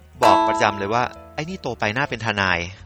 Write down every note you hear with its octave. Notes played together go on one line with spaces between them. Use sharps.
A3 E4